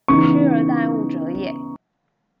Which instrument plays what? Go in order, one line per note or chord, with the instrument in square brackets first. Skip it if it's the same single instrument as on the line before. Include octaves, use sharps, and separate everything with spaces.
[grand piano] C#3 E3 B3 D#4 C#6